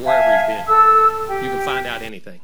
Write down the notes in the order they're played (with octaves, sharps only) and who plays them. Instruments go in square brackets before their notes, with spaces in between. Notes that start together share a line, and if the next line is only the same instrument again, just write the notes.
[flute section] E5 F5 G#5 A5
A4 E6
G4